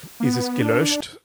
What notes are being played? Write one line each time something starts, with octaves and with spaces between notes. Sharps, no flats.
A#3
B3
D4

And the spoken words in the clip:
ist es gelöscht.